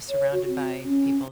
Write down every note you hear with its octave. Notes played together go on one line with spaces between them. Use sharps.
C#5
F#4
C4
C#4